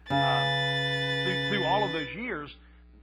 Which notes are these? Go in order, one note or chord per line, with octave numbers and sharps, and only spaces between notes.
C#3 B4 A6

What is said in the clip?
um, through through all of those years.